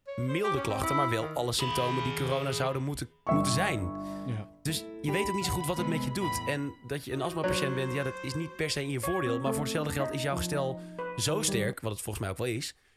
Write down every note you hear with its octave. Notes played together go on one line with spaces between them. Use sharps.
C#5
C5
G4
C#4
C4
E4
D#3
G#4 B5
G1 E5 C#6
A3 E4
D4 G4 B5
C#3 F#5
C3 G#3 B3
E2 A2 B5
D#4 F#4
F#3 C5
C#5
C4
A3
D4
D#4
F3
D#4
B4
D#3
G3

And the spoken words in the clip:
milde klachten, maar wel alle symptomen die corona zouden moeten, moeten zijn. Ja. Dus je weet ook niet zo goed wat het met je doet. En dat je een astmapatiënt bent, ja, dat is niet per se in je voordeel. Maar voor hetzelfde geld is jouw gestel zo sterk, wat het volgens mij ook wel is,